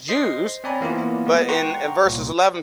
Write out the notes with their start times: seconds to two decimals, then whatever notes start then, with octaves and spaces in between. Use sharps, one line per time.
0.08 C5 D#5 C7
0.64 C4 C#5 D5 G#5 A#5 B5
0.81 E3 A#3 B3 E4 F4
1.25 G#3 B3
1.49 F#5 G5 A#5 C6 C#6
2.05 C2 A#2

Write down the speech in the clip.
Jews. But in, in verses 11